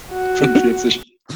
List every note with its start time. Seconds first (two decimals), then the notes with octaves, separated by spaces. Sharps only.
0.12 F#4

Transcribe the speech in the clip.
45.